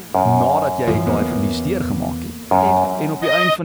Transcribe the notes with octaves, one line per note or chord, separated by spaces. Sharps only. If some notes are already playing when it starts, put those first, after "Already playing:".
F#2
G2 E3 F3
E2 A#3 B3
F#2
D#5